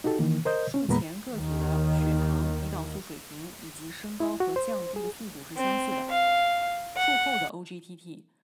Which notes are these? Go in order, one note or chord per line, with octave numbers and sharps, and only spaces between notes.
D#4 F#4 G4 A4
D#3 E3 A#3
A#4 C5 D#5 G6
C#4
E2 A#2 G#3 B3 A#5 B5
D#2 D#3
E4
F#4
C5
G#4
C4
F5
F#5